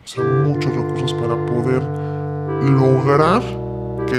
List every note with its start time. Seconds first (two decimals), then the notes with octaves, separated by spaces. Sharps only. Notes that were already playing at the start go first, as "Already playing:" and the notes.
0.15 G2 D3 E4 G4
0.54 D4 F4
2.44 E4 G4
3.20 C2 B2
3.96 E4 G4